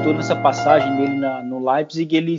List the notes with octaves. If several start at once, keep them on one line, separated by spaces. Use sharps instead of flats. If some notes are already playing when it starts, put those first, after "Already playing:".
Already playing: A#2 G3 C#4 E4 F5
F5
E5
F5